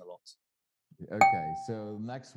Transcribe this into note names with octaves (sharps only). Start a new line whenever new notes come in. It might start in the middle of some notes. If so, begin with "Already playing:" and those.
G5